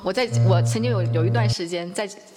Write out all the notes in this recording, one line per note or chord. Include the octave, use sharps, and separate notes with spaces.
A#2
A#2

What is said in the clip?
我在我曾经有有一段时间在